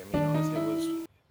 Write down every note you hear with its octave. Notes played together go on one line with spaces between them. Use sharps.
D#3 D4
D#4
E4